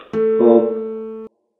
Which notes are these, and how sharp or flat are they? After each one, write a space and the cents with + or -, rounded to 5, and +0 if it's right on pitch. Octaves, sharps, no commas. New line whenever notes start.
A3 +10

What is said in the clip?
hop